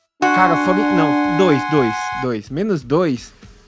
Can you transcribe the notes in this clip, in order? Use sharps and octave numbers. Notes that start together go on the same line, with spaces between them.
D4 F#4 F#5 G#5 C6